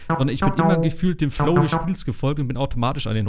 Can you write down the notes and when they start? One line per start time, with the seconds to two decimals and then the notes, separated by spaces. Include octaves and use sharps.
0.10 E3
0.42 G3
0.59 E3
1.40 D3
1.56 D3
1.72 E3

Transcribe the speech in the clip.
sondern ich bin immer gefühlt dem Flow des Spiels gefolgt und bin automatisch an den